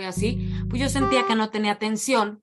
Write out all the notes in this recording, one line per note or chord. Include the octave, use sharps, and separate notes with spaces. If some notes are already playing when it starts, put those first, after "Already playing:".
G#1 F#3
G4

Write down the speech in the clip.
y así, pues yo sentía que no tenía atención.